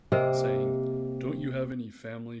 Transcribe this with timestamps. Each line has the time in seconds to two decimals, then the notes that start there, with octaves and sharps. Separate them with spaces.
0.12 C3 A#3 A#4 D#5